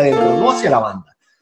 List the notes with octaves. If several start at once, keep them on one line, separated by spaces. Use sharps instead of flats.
A#3 F4 A4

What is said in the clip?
adentro, no hacia la banda.